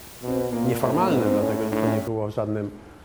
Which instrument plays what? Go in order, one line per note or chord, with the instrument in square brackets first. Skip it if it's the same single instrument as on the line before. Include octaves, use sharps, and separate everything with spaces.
[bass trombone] B2
[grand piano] C4
B3
[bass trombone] A#2 [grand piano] A#3
[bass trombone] A2 [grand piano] A3
[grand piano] A#3
C4
[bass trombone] G#2 [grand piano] B3
[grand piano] C4
[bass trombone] A2 [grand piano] C#4
[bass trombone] A2 [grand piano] D4
[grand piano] C#4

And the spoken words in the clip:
nieformalnym, dlatego że to nie było w żadnym